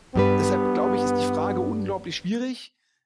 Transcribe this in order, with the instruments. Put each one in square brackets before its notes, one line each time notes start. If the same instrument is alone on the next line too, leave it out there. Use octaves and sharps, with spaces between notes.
[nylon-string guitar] G2 G3 B4 [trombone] B3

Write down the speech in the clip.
deshalb glaube ich, ist die Frage unglaublich schwierig.